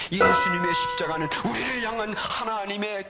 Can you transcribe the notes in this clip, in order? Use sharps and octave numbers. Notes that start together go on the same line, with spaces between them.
B4 E6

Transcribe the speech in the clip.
예수님의 십자가는 우리를 향한 하나님의